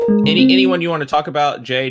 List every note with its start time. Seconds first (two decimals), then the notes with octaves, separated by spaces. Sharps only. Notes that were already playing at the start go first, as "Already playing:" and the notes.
Already playing: A#4
0.08 G#3
0.24 C#3
0.38 C4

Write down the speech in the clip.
any anyone you want to talk about, Jay?